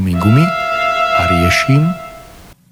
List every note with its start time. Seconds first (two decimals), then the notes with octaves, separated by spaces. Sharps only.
0.16 E5 F5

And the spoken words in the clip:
mi gumy a riešim